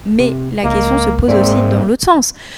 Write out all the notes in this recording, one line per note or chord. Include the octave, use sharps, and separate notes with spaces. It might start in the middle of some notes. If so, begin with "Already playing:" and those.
C3
C#2 A#3 A#4 D#5
G#2 A#3 C4 G#4 D5 E5